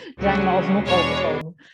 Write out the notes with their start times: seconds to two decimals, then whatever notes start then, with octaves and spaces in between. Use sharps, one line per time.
0.18 D2 C#3 F#3
0.85 E2 B2 G#3 D4 C#5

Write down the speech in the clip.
zijn me alsnog overkomen.